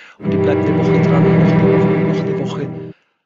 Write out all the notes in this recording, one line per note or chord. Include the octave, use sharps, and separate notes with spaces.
G2 B2 D#3 E3 F#3 G3